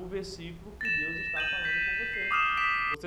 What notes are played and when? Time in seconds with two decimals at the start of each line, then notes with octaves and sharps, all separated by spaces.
0.81 A6 A#6 E7
1.37 G6 D#7 F#7
1.64 G6 B6
2.14 C7
2.31 D6 D#6 F6 E7
2.57 D6 D#6 B6 D7 E7